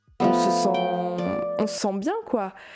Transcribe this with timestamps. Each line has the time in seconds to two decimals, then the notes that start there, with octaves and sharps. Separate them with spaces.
0.20 F3 A3 B3
0.74 G5
1.18 D5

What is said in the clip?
on se sent, on se sent bien quoi.